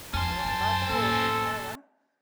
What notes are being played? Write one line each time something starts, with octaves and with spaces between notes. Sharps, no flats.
F2 C#4 C5 G#5 A5
F#2 A5
A2 A#3 A4